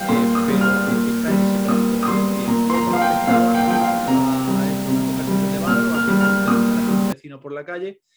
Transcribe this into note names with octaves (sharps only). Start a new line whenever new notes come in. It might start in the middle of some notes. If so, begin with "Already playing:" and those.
Already playing: G3 F5 G5
A#2 C6
D#6
G3
F6
A#2
G3
A#2 D#6
D#6
G3 C6
A#2 A#5
C6
A#5
F3
F5
G5
A#2 F5
G5
F5
F3 G5
F5
C3 A#5
G3
C3
G3
A#2 F6
F6
G3
F6
A#2 D#6
G3